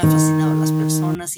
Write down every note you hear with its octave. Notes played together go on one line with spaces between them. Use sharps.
D#3